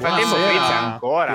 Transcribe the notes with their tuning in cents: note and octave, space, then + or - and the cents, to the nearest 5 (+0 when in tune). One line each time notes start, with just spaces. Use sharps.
F3 -45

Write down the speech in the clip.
frattempo Fritz ancora